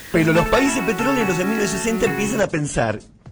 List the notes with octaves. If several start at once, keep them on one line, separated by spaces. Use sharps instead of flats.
A3
A3 A4
A4
C#4 F#4
E4
C#4 F#4
C#3 A4
C#4 F#4
C#4
A3
F#3
C#3 F#4